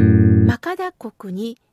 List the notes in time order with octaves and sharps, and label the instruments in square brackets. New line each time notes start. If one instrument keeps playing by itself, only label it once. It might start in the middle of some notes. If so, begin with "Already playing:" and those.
Already playing: [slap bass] F#2 A2